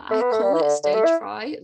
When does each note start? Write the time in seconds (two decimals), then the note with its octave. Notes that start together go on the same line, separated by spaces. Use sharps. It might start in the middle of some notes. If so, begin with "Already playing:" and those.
0.11 A3
0.20 B3
0.32 A3
0.42 G3
0.53 E3
0.62 D3
0.84 D3
0.94 A3
1.04 E4